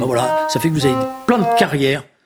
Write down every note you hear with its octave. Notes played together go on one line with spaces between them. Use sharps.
D#4
C4
A#3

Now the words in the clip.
Ben voilà, ça fait que vous avez plein de carrières